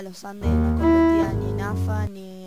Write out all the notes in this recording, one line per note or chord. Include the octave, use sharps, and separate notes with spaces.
D#2
E4
G#1
F#2